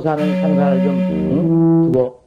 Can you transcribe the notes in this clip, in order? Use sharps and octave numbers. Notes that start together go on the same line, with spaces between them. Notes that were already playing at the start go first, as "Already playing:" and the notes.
F#3
D#2
E3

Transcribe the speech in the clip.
사는 생사를 좀 어? 두고